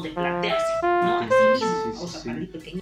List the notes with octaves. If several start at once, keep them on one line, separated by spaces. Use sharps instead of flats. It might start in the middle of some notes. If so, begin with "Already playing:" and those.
F3
E5
F4
C5
A4